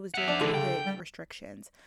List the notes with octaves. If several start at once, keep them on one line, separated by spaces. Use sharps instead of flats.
E5 F#5
F3 D4
D3 E3 G#3
C#3 G5
G3